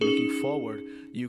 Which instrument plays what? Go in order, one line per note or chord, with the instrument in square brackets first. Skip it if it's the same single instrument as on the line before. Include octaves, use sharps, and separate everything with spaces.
[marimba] C#4 D#4 [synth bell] G#4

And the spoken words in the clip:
looking forward, you